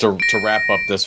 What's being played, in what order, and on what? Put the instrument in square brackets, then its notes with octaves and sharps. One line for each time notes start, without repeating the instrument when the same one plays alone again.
[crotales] A#6 D7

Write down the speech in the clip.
to, to wrap up this